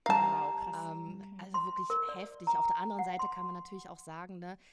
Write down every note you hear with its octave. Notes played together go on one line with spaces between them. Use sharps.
G3 F5 A5 A#5
C6
A#4
D5
A#5
F#5
C6